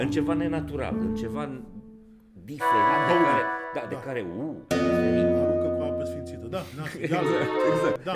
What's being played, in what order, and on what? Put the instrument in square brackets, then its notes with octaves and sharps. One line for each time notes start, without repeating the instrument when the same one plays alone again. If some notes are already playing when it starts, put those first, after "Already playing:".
[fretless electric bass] D#1 G#1 D4
D#2
A3
[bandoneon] E4 B4 C#5 D5 F#5
[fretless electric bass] F2 [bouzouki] B3 D#5
[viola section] D#4 F#4 A4
[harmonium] C5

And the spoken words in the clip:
în ceva nenatural, în ceva diferit de Unholy. care, da, de Da. care, uh, ne ferim. Aruncă cu apă sfințită. Da, na, ialbă. Exact, exact, da.